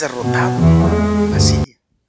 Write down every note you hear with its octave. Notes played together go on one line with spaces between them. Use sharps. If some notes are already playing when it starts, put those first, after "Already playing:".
B2
E2 E3
G#3
D2 G2